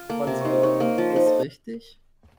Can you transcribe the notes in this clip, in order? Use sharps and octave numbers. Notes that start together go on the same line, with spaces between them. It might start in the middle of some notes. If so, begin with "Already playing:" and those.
Already playing: F4
A#3 A4
C3 A#4
D#4 C5 C#5
D#4 C#5
A#3
F3
C5
D#4
A4